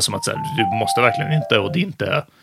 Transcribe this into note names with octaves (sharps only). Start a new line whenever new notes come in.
A#5
A5
G5
F5
G5
F5
E5
D5
C5